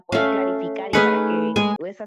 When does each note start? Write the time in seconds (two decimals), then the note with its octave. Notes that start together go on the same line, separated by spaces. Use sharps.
0.12 A3 C#4 F5
0.93 A3 C#4 D#4 G#4 B4 F#5
1.56 G#3 G#5